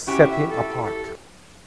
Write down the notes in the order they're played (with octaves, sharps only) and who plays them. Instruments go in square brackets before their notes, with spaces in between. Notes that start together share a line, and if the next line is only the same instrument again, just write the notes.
[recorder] C#4 [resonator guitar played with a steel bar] E4 F#4 G4
[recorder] E5
A4
A4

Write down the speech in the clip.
set him apart.